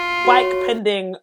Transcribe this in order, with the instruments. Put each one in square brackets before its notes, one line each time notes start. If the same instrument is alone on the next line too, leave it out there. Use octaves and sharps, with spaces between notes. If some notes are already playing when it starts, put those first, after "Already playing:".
Already playing: [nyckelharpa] F4
[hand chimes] F#4 C#5